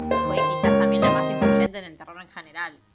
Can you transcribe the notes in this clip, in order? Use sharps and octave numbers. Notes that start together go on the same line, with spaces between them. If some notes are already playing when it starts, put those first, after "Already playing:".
Already playing: D#2
C5
D#3
C5
C#2 A#4 C#5
C3 D#3 C5 D#5
C#2 A#4 C#5